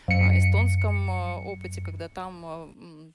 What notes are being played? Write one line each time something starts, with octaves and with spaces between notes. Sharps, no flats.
F#2 C#7